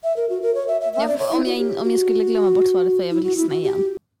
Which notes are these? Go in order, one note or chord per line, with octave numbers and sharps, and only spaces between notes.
E5
A#4
F#4
A#4
C#5
E5
E5
E5
D5
C#5
E4
F#4
G4
F#4
E4
F#4
E4
F#4
G4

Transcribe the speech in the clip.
Jag, får- om, jag, in- om jag skulle glömma bort svaret får jag väl lyssna igen.